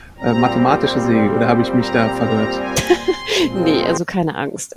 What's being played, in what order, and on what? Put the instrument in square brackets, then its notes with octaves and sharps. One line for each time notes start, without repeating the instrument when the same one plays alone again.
[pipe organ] A#2 G3 C4 A#5
A#5
A#5
G#5
C6
A#2 F3 G#3 C4